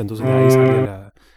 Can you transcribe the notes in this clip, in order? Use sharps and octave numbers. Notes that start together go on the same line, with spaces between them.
C3